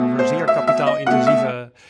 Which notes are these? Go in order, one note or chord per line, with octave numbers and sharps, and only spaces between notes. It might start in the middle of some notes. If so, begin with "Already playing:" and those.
Already playing: B2 A3
C5
E5
E5
D#5
B2 A3 F#5
E5